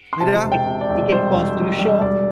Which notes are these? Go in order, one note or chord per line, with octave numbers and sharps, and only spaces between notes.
C6
C3 A5
E1
G5
C3
D5
E1
G3 C5
E1
G3
G3
E1 D5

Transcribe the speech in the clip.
Y, que, y que construyó